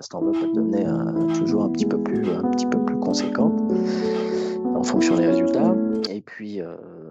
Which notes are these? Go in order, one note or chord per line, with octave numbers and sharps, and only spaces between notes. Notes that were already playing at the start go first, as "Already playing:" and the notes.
E4
A3
E3
E4
B3
G#3
F#4
B3
G#3
D4
A3
F#3
A4
F#4
B3
E4
C#4
A3
A4